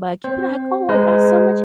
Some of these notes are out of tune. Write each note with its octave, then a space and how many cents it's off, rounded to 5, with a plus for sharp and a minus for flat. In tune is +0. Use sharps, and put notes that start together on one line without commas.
C4 +0 C5 +15
G#3 +0 C5 -45 A#5 +0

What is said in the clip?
back, you'll be like, oh, I got so much